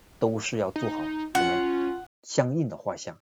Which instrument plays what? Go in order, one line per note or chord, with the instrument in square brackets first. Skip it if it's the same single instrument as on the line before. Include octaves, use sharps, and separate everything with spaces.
[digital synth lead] D#4
[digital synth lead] C#4 [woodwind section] F4 [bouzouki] F#5